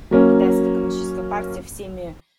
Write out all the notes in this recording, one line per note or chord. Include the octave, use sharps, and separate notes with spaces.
F#3 A#3 C#4